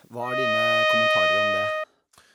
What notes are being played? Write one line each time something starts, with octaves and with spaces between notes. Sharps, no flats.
D#5